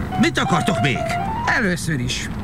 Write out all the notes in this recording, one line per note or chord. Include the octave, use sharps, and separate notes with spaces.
F#5
G5
F#5
F5
E5
F5
F5
E5
F5
G5
A5
A#5
B5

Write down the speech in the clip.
Mit akartok még? Először is.